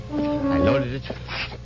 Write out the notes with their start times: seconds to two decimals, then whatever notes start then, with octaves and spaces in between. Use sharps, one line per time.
0.10 D4
0.40 C#4